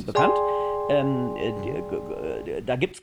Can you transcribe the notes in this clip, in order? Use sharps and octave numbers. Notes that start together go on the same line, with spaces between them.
G#4 D5 G5 G#5 C6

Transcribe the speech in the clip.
sind bekannt. Ähm, äh, mhm. da gibt's